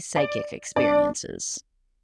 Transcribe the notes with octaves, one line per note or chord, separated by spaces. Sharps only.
D5
D4 D5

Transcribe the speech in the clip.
psychic experiences,